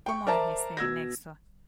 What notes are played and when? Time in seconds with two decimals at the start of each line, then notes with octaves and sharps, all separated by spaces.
0.06 G5 C#6
0.27 A#4 C5 D5 E5 A5 A#5
0.77 B2 E6 G#6 A#6